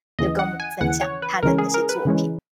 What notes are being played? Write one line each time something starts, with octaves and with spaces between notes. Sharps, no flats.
D#2 C#3 E3 D#5
F#5
G#5
D#2 C#3 E3 F#5
C#5
B4
C#2 C#3 E3 G#3 C#4 A#4
G#4
A#4
B4
C#2 C#3 E3 G#3 C#4